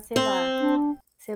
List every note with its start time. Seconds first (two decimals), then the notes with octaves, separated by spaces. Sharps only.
0.16 C4
0.60 D4